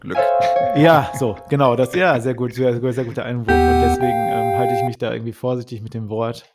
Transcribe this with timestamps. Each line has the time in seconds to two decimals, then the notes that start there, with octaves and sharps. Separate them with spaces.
0.15 A4 C5 C#5 E5 F5 G#5
0.56 C#5
0.84 G#5 A#5 B5
1.65 D5
3.49 D#2 B3 G4 F#5
4.01 F5 G5